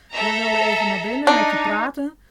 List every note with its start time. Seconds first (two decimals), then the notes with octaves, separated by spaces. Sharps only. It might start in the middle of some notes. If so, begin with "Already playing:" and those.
0.14 A4 E5 A#5
1.27 D4 D#4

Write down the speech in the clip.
wij willen even naar binnen met je praten.